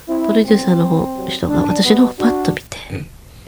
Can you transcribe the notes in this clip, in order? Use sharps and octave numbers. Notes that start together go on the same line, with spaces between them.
C4 E4
D2 C3 E3 B3 C4
C2 C3 F#3
D4
B2 G3 B3
D4 F#4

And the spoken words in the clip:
プロデューサーの方人が私の方パッと見て